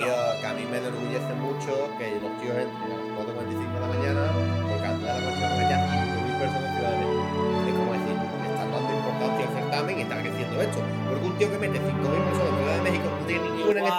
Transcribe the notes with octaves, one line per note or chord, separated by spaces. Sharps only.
D3 G3 B3 E5
D5
E5
A4
B2 A3 E4
A4
G2 E3 B3 E4
B4
D5
E5
F#2 D3 F#3 F#5
G5
G5
F#2 D3 F#3 A3 D4
B5
A5
G5
C#3 E3 A3 C#4 E4
A5
G5
F#5
A2 E3 G3 D4 E5
D5
F#2 D3 G3 D4
C#5
B2 A3 E4 B4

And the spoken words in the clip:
yo- que a mí me enorgullece mucho que los tíos entren a las 4.45 de la mañana porque a las 9 de la noche van a meter a 5.000 personas en Ciudad de México. Es como decir, le están dando importancia al certamen y está creciendo esto. Porque un tío que mete 5.000 personas en Ciudad de México no tiene ninguna Igual.